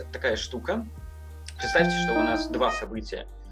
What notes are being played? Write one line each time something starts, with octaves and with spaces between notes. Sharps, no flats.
G5
F3
D#4 E4
D#5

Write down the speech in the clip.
это такая штука. Представьте, что у нас два события,